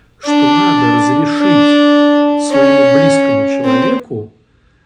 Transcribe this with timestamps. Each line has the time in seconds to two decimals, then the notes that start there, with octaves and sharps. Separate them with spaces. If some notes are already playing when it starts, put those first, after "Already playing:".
0.25 D4
1.38 D4
2.51 C#4
3.65 C4